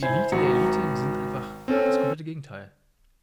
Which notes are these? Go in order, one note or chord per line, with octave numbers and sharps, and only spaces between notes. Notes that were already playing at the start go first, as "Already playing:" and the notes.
E4 C5 G#5 G#6
G#1 F#4 A#5 C#7
C4 C#4 A4